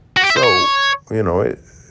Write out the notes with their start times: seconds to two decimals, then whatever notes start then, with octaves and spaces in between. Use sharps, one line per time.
0.17 F#4
0.23 G4
0.30 E5
0.37 C5
0.44 C#5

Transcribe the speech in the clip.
So you know it,